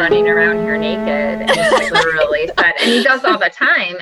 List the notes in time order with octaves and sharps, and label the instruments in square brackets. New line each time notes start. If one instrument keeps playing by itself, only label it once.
[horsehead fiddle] A3 [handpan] G#4